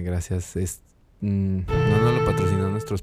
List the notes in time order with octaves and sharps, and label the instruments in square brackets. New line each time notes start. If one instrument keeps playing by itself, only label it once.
[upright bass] B2 D#3 [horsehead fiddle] A4